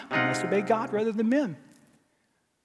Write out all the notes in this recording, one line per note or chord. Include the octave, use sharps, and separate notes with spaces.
C3 G#3 D#4 F4 F#5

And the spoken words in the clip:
We must obey God rather than men.